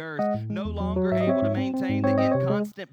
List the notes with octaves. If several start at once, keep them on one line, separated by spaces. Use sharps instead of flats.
G#3 D#5 F#5
A2
G#3
E2
F#3
F#3
G#2 E5
D#5
C4 C#5 E5
G#2
C4
C4
G#2
C4 C#5
C4 D#5
C3 C#5
G#3